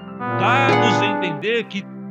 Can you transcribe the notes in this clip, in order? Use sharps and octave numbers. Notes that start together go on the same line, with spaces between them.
A#2 B3
D4 G#4 F#5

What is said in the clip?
dá-nos a entender que